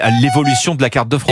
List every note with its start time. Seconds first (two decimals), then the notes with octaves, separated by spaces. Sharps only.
0.04 G5
0.25 F#5
0.43 F#5